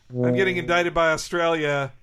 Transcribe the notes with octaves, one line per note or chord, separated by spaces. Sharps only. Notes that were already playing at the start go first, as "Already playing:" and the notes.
B2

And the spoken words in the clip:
I'm getting indicted by Australia.